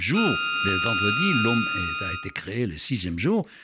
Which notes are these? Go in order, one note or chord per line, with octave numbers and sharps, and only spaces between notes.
D#6 F6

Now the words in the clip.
jour, le vendredi, l'homme a été créé le sixième jour,